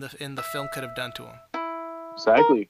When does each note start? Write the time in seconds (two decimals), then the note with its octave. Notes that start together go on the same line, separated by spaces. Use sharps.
0.38 E5
1.54 E4
2.37 A#4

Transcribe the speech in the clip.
the in the film could have done to him. Exactly,